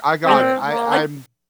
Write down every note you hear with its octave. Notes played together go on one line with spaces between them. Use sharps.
C4
A#3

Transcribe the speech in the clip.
I got and- it. I, like- I'm.